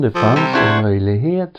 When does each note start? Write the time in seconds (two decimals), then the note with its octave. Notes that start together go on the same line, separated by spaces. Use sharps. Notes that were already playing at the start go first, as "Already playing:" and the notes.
0.15 F3 A4
0.36 C3 G3
0.53 D4 E4 G#4 C5 F#5 C#6